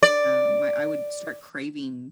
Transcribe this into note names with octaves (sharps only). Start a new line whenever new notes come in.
D5